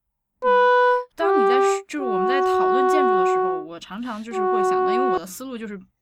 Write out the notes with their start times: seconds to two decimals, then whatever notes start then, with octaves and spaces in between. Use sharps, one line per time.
0.45 B4
1.23 G4
2.00 F#4
4.34 F#4